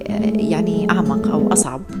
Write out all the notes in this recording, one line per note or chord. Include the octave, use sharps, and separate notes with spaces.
G#3
A3
G#3
A3
G#3
F#3
A3
A3
G#3 B3
G#3 B3